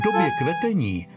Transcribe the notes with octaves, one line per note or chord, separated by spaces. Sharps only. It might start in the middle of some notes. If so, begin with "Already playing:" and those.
Already playing: G#5
F4 A4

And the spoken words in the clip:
době kvetení